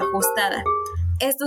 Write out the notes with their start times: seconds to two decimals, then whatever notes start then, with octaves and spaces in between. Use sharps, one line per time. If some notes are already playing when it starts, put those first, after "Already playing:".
0.01 G4 C#5
0.20 A#4 C5 A5
0.66 G#4